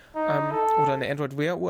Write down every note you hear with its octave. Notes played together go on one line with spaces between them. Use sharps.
D#4
A4